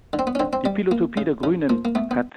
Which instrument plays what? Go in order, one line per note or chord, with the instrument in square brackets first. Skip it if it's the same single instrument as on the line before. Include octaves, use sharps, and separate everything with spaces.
[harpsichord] D3
C4
B3
C#4
D3 C4
C4
G3
A#3
C#3
C#3
F3 A#3
A#3
A3 B3
B3